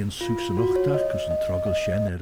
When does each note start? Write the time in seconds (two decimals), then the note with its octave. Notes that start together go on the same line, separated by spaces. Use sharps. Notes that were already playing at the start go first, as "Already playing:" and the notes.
0.21 F4
0.39 F4
0.57 F#4
0.76 C#5
0.94 D#5
1.31 D#5
1.66 D#5